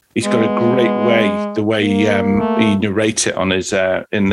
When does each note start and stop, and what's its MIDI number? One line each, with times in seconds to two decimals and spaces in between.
0.23 1.66 56
0.23 1.40 59
1.80 2.83 58
2.36 2.73 57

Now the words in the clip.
He's got a great way the way um, he narrates it on his uh, in